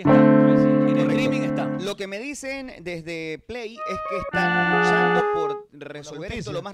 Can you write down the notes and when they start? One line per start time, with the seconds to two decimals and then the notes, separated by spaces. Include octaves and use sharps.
0.05 D3 A3 C4
3.78 D#5
4.05 C#5
4.33 F3 D4 F#5
4.73 G#4